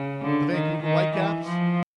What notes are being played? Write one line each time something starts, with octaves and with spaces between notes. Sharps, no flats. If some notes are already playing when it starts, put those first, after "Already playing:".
Already playing: C#3
D3
D#3
D#3
E3
F3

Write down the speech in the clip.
The Vancouver Whitecaps,